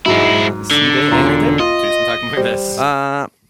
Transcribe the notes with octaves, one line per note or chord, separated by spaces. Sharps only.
G#2 F#3 G#3 E4
D3
E1 F4 A#5
F4 D#5
G3 C5